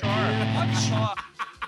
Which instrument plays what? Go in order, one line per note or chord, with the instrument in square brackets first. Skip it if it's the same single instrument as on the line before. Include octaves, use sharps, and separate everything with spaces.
[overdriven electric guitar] A2 C3